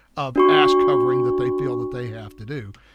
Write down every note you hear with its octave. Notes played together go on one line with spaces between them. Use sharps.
D4 F#4 C#6